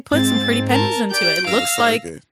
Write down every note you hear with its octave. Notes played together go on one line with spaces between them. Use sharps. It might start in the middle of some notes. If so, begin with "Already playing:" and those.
G#2 C4 A6
A#4 A5
G4 D5 G6 D7
F5 E6 F6 A#6